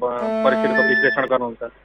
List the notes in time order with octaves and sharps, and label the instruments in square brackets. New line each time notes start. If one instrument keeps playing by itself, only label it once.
[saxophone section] A3
[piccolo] A6